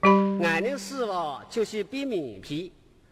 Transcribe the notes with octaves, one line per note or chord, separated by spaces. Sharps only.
G3 G4 B5